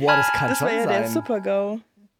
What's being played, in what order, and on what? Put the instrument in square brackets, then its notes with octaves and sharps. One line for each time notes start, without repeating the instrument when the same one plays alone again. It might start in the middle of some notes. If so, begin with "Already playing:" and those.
[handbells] G#5 A5 B5 F6 G#6